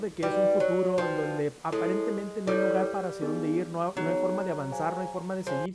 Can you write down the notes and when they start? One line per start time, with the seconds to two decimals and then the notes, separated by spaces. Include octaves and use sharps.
0.23 G3 D#4 F#4 B4 D5 G5
0.60 F#3
0.98 F3 D#4 F#4 B4 D5 G5
1.72 G#3 E4 A4 C#5
2.47 G3 E4 A4 C#5
3.22 B3 D#4 G#4
3.96 F#3 B3 D#4 G#4
4.71 G#4 C5 F5 G#5
5.46 F3 G#4 C5 F5 G#5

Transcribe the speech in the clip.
de que es un futuro donde aparentemente no hay lugar para hacia dónde ir, no, hay forma de avanzar, no hay forma de seguir,